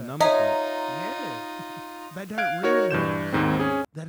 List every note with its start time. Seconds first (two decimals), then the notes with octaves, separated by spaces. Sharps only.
0.21 D#4 F4 C#5 D#5 E5 A#5
2.38 F5 F#6 G#6 D7
2.63 D#4 F#4 A#4 C#5
2.91 G2 E3 G6 E7
3.33 D#2 G#2 D#3 C4
3.60 C#4 G#4